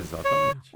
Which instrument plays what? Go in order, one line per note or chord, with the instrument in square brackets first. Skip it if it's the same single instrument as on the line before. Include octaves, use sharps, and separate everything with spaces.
[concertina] C#5